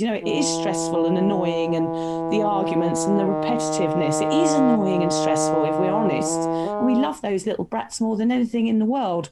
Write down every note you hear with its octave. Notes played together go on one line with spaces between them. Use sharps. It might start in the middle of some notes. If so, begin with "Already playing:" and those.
E3
E3
D#3
D#3
E3
G#3